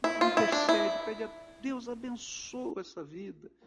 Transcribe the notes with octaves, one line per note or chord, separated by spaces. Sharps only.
E4
F4
E4
D4
E4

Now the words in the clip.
intercede, pede a Deus abençoa essa vida.